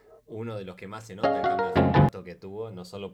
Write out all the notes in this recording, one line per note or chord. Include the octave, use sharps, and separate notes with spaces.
C#4 G#4 D#5 F5
F#4 F5
A#4
F#2 C#3 G#3 A3 C4 F4
G1 D2 F3 G#4 B4 A5